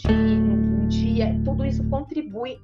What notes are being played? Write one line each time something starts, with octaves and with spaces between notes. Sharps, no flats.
D1 A3